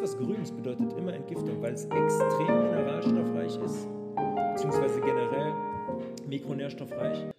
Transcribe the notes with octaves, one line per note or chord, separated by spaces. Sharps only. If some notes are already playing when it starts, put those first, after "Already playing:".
Already playing: G4
A#2 G3 A#3
A#2 G3 A#3
D#3 G#3
D#3 G#3 A#4
C5
A#2 F3 G#3 D5
G#4
A#2 F3 G#3
D3 G#3
D3 G#3 G5
F5
G4
A#4
D3 G#3 G#4
A#4
D3 G#3
C3 F3 A#3 C5
C3 F3 A#3
D5
D#3 G3 A#3 D#5